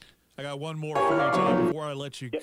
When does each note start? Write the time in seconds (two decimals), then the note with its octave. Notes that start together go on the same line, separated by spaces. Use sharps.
0.95 G4 A#4 C#5 G#5
1.07 E4 F6
1.19 D5 F5
1.33 F#3 A#3 C#5
1.46 B1 F3